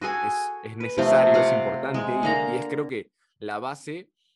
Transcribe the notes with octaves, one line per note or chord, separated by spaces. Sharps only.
F#4 G#4 A4 G#5
B4
C3 F3 A3
F4 G4 F5 F#5
G#3
D3 A#3 A#5